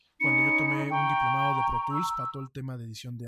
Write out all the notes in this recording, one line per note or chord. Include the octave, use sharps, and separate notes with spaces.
C#4 D#4 B5 C#7
G5 A#5 C#6
E6